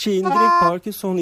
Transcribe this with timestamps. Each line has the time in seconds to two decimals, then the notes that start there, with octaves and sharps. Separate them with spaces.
0.24 F#4
0.30 C#4
0.35 F4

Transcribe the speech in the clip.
şeyin direkt Parkinson'la